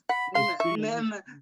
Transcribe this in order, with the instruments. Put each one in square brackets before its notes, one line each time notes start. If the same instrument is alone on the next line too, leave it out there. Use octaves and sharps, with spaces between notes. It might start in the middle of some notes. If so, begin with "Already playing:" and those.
[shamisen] F#5 [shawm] B5
[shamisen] F5 [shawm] C6
[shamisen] E5 [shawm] C#6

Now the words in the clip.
Même,